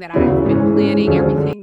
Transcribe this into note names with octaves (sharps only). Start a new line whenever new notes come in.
F#2 C#3 F#3 B3 E4
G#2 E3 G#3 C#4
G#2 E3 G#3 C#4
F#2 D3 F3 G#3 C#4
D3